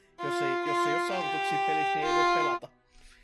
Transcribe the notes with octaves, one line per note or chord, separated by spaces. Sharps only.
F4
F4
G4
F4